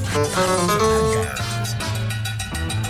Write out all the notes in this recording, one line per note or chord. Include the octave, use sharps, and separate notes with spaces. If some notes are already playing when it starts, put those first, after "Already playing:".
D3
F#3
F#3
F3
G#3
A3